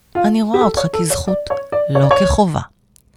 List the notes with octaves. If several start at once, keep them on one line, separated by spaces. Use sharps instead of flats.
F4
G4
A4
C#5
A4
C#5
D5
C#5
D5
C#5
D5
C#5